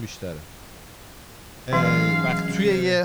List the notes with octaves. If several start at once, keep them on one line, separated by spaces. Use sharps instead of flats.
F#2 E3 G#3 F5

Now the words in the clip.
بیشتره. توی که- یه